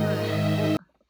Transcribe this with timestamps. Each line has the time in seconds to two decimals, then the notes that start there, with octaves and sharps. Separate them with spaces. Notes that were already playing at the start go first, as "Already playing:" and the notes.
Already playing: G#2 D#3 D#5
0.18 E5